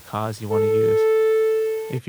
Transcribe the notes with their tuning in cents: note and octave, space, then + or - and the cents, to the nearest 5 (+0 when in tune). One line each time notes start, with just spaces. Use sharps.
A4 +0